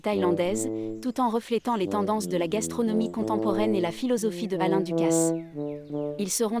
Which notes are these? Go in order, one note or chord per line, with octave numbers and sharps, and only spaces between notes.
G2
A2
G2
F2
E2
F2
A2
F3
E3
E3
D3
D3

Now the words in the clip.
thaïlandaises, tout en reflétant les tendances de la gastronomie contemporaine et la philosophie de Alain Ducasse. Ils seront